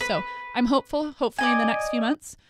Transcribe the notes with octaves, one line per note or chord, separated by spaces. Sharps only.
B4
D5 D#5 G#5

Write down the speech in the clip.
So I'm hopeful, hopefully, in the next few months.